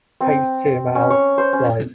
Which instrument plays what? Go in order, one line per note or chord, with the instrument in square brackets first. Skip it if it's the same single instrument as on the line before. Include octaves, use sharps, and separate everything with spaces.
[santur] C4
C#4
C#5
C5
C#4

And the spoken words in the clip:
HTML, like